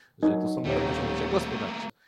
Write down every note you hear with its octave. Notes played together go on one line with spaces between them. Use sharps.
F#3 D#4 A#4 D#5
D#1 A3 A#3 G4 C#5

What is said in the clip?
że to są pewne osiągnięcia gospodarcze.